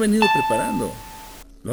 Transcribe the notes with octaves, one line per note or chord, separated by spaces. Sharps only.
A5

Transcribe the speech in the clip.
venido preparando. Lo